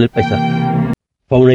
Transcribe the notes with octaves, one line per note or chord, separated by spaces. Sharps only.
C#2 C3 E3 A#3 G5